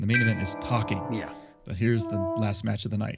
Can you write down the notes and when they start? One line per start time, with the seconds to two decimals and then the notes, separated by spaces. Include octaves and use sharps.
0.14 G#2 E3 D4 G6 B6 D7
1.97 E4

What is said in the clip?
The main event is talking. Yeah. But here's the last match of the night.